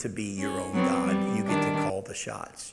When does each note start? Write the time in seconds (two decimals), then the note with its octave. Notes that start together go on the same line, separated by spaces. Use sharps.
0.38 C#4
0.74 F#3 B3 C4
1.05 G3
1.46 D#3 D4